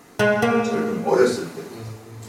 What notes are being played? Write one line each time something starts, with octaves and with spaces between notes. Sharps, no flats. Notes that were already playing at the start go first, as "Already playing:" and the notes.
G#3
A#3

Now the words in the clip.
젊은 어렸을 때.